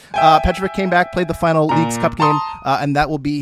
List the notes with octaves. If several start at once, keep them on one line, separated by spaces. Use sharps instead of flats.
E5 G5 G#5
A#2 A#5
A5 A#5 C6 D#6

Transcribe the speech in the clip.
Uh, Petrovic came back, played the final Leagues Cup game, uh, and that will be